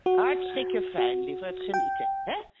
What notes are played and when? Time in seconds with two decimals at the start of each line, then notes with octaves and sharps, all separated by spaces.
0.06 F#4
0.98 F#4
1.74 G5